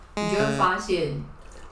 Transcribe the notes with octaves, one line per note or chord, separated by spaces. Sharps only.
G#3
C#3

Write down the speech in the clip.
你就会发现